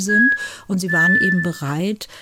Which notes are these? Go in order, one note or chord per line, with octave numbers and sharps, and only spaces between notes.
G#6
A6